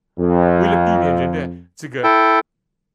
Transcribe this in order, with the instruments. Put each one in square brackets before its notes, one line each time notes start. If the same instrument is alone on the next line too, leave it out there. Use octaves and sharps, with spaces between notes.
[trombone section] F2
[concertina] E4 A4 G5